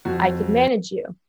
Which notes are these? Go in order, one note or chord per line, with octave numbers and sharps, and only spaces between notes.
F2 F#4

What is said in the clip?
i could manage you